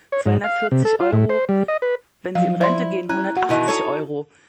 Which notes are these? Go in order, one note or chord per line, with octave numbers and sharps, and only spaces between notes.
C#5
G#2
F5
C3
A4
F4
A2
C5
G3
D#5
B4
F3 F#3 F5
E4 C5 D5 C6
C#4 E4 A#5 F#6
F#4 F#5
B2 D#3 E3 E4 D#5
D#4 A4 C#5